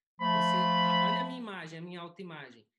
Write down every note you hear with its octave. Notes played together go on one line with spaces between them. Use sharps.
F3 A3 B5